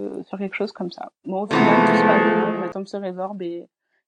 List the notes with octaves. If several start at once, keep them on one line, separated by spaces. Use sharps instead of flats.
C3 E3 F3 G#3 A3 B3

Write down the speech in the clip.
sur quelque chose comme ça. Bon, au final, tout se passe bien, l'hématome se résorbe et,